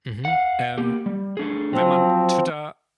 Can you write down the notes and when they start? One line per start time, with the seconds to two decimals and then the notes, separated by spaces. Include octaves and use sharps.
0.25 F5 F#5
0.78 A#3 G4
1.06 G3
1.37 A3 D4 G#4
1.73 F3 F#3 C4